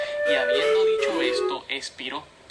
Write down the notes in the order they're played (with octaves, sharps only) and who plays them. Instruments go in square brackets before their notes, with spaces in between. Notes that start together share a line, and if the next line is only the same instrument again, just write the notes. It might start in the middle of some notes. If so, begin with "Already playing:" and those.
Already playing: [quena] D5
[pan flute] B4
G#4
A4
[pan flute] G#4 [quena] C#5
[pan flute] E4 [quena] B4
[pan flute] F#4
[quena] G#4